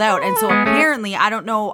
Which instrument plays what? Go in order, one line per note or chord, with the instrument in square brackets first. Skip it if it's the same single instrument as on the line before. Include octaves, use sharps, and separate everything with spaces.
[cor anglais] C#5
B4
A4
[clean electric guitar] G#3 B3 [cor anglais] G#4
[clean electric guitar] A3 C#4 [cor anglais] G#4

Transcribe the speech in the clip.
out." And so apparently, I don't know.